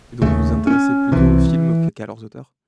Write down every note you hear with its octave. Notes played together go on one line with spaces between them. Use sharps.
D#2 C#3 A3
C#4
C2 C3 E3